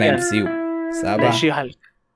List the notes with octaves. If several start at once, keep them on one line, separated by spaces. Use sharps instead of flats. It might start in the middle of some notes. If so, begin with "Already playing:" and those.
Already playing: F4
E4
E4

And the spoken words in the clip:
ל-MCU. סבבה? ל She-Hulk.